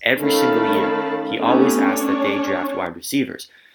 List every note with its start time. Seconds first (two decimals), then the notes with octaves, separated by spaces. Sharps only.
0.20 D#3 A3 C#4 F5 A5 B5
1.41 A3 B3 C#4 D#4 G4
1.81 C#4 D4 C#5